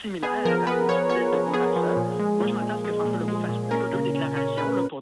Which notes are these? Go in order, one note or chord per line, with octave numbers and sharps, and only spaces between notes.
B3 G#4
F3 A#4
B3 B4
F3 C#5
B3 C#5
F3
B3 G#4
F3
A#2
G#3
A#2
A#2
G#3
A#2
G#3
A#2
C#4 A#4
C#3
C#4
C#4
C#4 B4